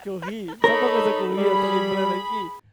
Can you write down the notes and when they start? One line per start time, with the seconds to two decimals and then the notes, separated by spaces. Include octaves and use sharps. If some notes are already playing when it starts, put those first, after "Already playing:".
0.64 D#4 A4 A#4 C#5 B5
1.37 G3 G#4 B5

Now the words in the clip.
que eu ri? Sabe uma coisa que eu ri? Eu tô lembrando aqui.